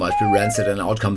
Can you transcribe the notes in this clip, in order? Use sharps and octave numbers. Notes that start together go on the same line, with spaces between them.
G#5
G5
F5
D#5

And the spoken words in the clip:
Beispiel Rancid and Outcome